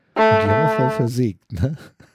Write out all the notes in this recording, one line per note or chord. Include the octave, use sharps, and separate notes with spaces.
A3
A3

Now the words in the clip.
und die haben wir voll versägt, ne?